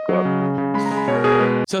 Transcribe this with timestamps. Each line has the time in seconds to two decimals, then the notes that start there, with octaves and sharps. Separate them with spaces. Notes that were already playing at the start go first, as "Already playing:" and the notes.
Already playing: D#5
0.09 F#3
0.25 C#3
0.42 C#3
0.58 C#3
0.74 G#3 B5
0.86 A#5
0.91 G#3
0.97 B5
1.08 B2 C#5
1.15 A#4
1.24 B2 G#4
1.32 A#4
1.40 G#3 B4